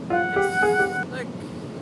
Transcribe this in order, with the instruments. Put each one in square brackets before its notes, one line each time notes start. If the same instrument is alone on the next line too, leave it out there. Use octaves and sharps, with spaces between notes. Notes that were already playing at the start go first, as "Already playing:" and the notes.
[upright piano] F4 [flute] F#5
[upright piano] G4
G#4
G4